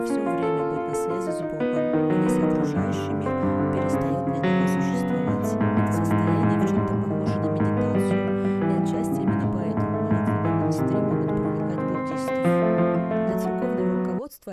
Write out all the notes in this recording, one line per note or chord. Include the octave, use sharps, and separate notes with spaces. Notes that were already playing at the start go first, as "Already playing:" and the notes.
Already playing: A#3 F4
C#4
F4
A4
F4
F4
A4
F4
D#4
D#4
B3
D#4
D#3
F#3
B3
D#3
D3
G2
G3
D3
C4
G2
D3
C4
C#3
C#3
C#3
F#3
C#3
C#3
B3
B3
G#2
A3
G#2
G#2
E3
G#2
E3
G#2
G3
G#2
G#2
D#3
G#2
D#3
G#2
B3
G3
G3
G3
G3
E3
G3
E3
C#3
G#2
G#2
A3
G#2
A3
G#2
G#2
E3
D#3
C3
G#3
D#3
G#3
D#3
G#3
C4
C4
C4
C4
F3
A3
F3
F3
A3
F#3
F#4
B3
F#3
B3